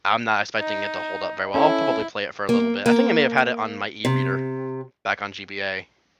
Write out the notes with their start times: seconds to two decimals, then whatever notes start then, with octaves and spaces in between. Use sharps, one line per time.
0.59 D#4
1.54 C#4 E4 A4
2.49 A#3
2.86 A#3
4.05 C3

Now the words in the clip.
I'm not expecting it to hold up very well. I'll probably play it for a little bit. I think I may have had it on my e-reader back on GBA.